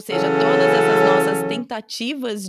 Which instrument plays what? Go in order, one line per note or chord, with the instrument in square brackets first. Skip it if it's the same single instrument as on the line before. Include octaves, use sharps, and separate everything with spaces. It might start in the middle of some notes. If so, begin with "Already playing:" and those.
[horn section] C#3 E3 F#3 C#4 A4